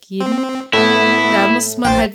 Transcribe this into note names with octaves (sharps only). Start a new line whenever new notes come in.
C4
A2 A3 B3 E4
A#1 C5 G5 A6